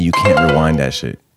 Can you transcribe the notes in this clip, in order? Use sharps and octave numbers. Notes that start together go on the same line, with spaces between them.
C6
C5
F5
B4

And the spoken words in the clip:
you can't rewind that shit.